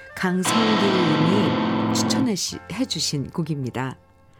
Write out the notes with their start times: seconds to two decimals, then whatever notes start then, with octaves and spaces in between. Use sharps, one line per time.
0.46 A2 C3 F3 B3 D#4 E4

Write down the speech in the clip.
강성길 님이 추천해 주신 곡입니다.